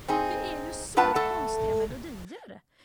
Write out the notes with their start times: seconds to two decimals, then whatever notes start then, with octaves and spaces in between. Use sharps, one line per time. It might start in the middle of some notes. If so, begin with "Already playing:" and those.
0.08 C4 D#4 G#4
0.97 G2 F4 B4 F#5 A5
1.15 A3 A4